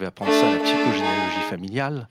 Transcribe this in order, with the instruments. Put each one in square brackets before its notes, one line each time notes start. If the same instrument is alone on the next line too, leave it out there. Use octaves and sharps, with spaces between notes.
[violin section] A3 A4 [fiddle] D4
[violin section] A3 A4 [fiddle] D4
[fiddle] D#4 [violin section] G#4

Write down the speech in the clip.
vais apprendre ça, la psychogénéalogie familiale.